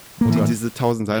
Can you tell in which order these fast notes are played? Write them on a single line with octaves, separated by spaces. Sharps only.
A#3 A2 E3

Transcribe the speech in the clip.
Oh die, diese tausend Seiten.